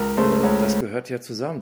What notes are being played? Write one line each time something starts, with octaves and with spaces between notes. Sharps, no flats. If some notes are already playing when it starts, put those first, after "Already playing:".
Already playing: C#2 A#4
C#3 A3 C5
C#2 C#5